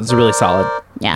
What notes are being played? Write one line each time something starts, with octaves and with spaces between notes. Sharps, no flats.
A#4 C5 D5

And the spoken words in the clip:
it's really solid. Yeah.